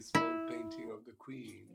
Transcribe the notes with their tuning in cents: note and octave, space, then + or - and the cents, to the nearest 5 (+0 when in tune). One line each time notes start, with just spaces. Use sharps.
E4 -10